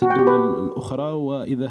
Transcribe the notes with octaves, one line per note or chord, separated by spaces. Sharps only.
F#4
G5
G4
B4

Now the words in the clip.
الدول الأخرى وإذا